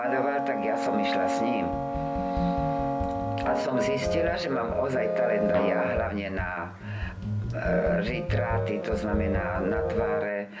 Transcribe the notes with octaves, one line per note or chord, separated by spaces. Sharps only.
A#3 C#4
C#3
D#3
F#3
F3
D#3
C#3
F#2
G#2
F#2 G#3 B3
G#3 B3
F#2
F3 G#3
F2
F#2 F3
D#3 F#3
F2 F3 G#3
F3 G#3
F2
F#2
F2
F#2
G#2
F#2
G#2
A#2
D#3 F3 F#3
F3
D#3 F3
G#2 F3
G#2 D#3 F#3
F3
F#2
D#3 F#3
F2
F#2 F3
F#2 F3
D#3
F2 F3
D#3
F#2